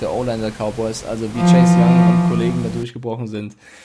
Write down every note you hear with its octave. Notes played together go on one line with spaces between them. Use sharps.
E3 F3